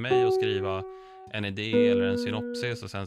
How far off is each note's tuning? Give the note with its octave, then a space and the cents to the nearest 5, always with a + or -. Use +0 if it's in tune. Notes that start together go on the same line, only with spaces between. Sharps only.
F#4 +35
B3 -40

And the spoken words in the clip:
mig att skriva en idé eller en synopsis och sen